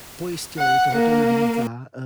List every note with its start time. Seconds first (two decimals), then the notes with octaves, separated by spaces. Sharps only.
0.58 F#5
0.95 A#3